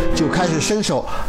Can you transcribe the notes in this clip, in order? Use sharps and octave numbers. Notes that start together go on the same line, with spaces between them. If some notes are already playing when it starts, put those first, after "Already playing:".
Already playing: E3 F#3 C5
E2
G3